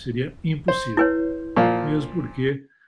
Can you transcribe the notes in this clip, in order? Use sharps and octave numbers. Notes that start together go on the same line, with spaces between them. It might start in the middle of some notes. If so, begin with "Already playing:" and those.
C5
E4 B4 C#5
A#2 F3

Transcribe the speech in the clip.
Seria impossível. Mesmo porque